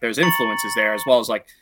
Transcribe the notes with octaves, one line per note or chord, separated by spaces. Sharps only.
A#5 C#6 A6 C#7 F#7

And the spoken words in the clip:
There's influences there as well as like